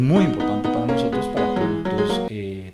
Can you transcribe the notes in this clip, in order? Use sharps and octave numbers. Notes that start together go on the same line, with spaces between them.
D#4 F#4
B3 D#4
B3 D#4
A#3 C#4
G#3 B3
G#3 B3
F#3
E3 G#3
F#3
G#3
F#3 A#3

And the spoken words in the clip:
muy importante para nosotros, para productos eh,